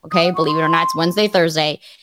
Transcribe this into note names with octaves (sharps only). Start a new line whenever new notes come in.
D#6
F#5
C#6
C6